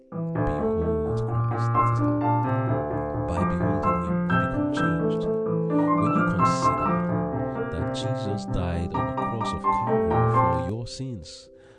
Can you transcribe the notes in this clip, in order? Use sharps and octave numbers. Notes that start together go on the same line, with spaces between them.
E3
D2
A3
A3
A#2
A#2
A#2
A#2 C6 E6
D4
A#2 F5 A5
C3
D2
D2
D2
F3 A#5 D6
D2
F3 C6 E6
F3
C3 E6 G6
D4
E3 E6 G6
A3
A3
E3
D4
A#5
C6
E3
D6
E6
F3 D6 F6
C3 C6 E6
D2 C6 E6
E6
F3 A#5 D6
D2
C3
A#3
C3
C3
G3
C3
G3
C3 A#5 D6
G3 A#5 D6
G3 A#5 D6
G3 A5 C6
A3 G5 A#5
A#2 G5 A#5
C4 A5 C6